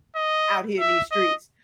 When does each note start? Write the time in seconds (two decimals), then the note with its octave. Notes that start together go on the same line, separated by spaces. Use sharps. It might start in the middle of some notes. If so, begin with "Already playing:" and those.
0.16 D#5
0.79 E5
1.11 D#5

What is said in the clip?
out here in these streets.